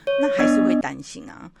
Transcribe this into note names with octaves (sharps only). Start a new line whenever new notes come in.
C#5
B3 D4 D#5